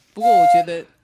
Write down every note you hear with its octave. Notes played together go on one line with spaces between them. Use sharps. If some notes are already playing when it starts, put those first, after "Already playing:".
F5